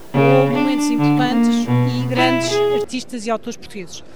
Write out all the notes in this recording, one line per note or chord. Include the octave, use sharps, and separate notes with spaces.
C#3
D4
D3
A#3
B2
E4
G#4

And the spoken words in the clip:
ou momentos importantes e grandes artistas e autores portugueses.